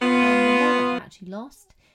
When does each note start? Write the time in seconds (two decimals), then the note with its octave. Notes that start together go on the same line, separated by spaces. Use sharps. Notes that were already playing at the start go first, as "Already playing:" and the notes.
0.01 B3 F4